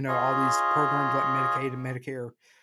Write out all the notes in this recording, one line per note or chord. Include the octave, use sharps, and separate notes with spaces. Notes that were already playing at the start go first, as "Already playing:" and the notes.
F4 G#4 C#5 D#5